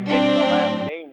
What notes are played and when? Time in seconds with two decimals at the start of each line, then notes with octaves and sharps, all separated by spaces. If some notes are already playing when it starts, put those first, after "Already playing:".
Already playing: B2 G3
0.09 C4 D4
0.43 A2 F#3